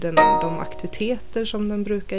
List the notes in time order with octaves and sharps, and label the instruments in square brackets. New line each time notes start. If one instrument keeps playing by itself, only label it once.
[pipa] F#3 D#4 A#4 D#5